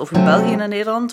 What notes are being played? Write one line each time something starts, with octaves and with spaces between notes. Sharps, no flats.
C3 F#3 A3 C4 C#4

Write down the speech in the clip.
of in België en Nederland,